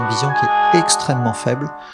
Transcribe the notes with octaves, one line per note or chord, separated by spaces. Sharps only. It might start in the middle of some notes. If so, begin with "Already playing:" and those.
Already playing: B3 D4 F#4
G#3 D4 F#4 G#5
G#3 D4 F#4 F#5